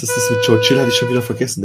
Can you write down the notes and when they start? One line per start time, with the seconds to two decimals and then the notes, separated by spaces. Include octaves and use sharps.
0.09 B4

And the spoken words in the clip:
Das ist mit Joe Chill hatte ich schon wieder vergessen.